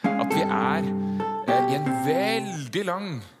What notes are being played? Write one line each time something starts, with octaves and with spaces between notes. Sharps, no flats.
G#3 C#4 F5
G2 C3 A4
A4
B2 G4
C3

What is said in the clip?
at vi er eh, i en veldig lang